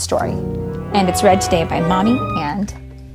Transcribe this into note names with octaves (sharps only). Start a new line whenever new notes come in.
A#1 A#2 D3 F#3 A#4
F2 E3
F#4 G#4
D4 D#4 G4 B4 D5
A2 G3 G#3 D4 D#6